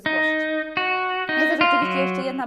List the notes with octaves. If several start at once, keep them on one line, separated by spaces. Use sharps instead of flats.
D#4
F#4
D#4
F4
F#3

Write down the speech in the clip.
zgłosić. Jest też oczywiście jeszcze jedna